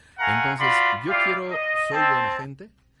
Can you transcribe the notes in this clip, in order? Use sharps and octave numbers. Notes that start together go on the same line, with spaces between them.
A3 F5 F#5 G#5 A#5
F4 F#4 D5 F5 B5 C6
E4 F4 G4 D5 F5
D#5
C4 A5